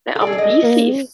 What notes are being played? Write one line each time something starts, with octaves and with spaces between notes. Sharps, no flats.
A4
D5
G#4
D5
D#5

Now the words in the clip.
Hè? Ambitie is mhm.